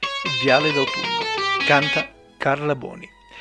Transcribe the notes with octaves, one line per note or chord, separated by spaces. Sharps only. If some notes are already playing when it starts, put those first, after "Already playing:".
C#5
C5
C5
C5
B4
C5
A#4
A4
G4
C#4
C#4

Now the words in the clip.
Viale d'autunno. Canta Carla Boni.